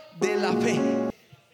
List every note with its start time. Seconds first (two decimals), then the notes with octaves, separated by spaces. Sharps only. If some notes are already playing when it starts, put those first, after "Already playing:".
0.21 G#3 F#4
0.50 A#2
0.77 C#4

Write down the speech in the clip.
de la fe.